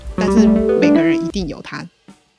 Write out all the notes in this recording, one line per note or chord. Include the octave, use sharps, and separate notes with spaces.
F#3
G3
A3
G3
A3
B3
D4
E4